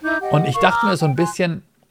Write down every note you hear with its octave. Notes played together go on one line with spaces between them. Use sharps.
D#4 E4 D6 G6
G4 D#5 F#5
A#4 F5 C#6
A#5 D6 E6 F6
G5
G#5 C6 F#6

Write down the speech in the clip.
Und ich dachte mir so ein bisschen,